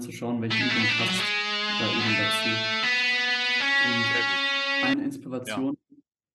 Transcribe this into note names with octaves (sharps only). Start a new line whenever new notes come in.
A3
G#3
A3
B3
D4
F#3
F#3
G#3
B3
A3
B3
C#4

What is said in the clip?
zu schauen, welche Übung passt da eben dazu. Und Sehr gut. eine Inspiration, ja